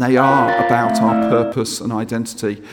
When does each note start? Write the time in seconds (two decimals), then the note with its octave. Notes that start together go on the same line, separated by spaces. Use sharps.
0.17 F5 G5 C6 D6 F#6
0.30 F4 A#4 C#5
0.48 F4 F5 A#5 A6 A#6
0.83 A3 C4 E5 F5
1.07 E4 D5 E6
1.21 D5